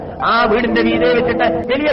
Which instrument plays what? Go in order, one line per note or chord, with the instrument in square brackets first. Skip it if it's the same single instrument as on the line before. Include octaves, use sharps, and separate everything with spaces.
[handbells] G5
F5
[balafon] A4 [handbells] E5
[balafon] E4 [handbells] D5
[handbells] D5
[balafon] F3 [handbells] E5
[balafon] E4 [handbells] F5
[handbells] E5
F5